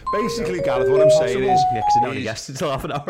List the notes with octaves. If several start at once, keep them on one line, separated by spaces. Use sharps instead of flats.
C6
A#4
C#5
G4
D#5
G4
F#5
G#5